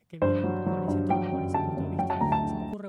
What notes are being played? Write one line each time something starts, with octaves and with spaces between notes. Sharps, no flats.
G2 C5
F#3
F#3
G2
F#3 G5
F#2
D3 A5
F#2
F#3 G5
A5
D2 A#5
A5
D3